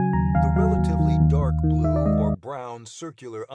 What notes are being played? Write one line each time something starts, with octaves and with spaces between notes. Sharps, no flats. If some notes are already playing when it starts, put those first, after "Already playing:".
Already playing: C#3 F#3 G#5
D#2 A#5
D#2 F5
F#3 F5
D#2
D#3
D#2
D#2
D#3
D#3 E5
D5
G#3 D#5